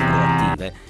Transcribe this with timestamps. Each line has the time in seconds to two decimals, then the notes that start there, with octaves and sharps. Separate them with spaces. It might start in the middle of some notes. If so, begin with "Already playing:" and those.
Already playing: E2 C3